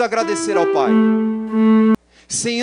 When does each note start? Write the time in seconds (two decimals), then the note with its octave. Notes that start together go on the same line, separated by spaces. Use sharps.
0.20 E4
0.53 G4
0.86 A3
1.50 A3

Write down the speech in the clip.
agradecer ao Pai. Sem